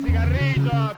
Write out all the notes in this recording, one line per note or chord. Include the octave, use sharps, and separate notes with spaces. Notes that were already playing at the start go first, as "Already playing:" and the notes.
Already playing: C#4
E2
C#3
C#3
C#3
C#3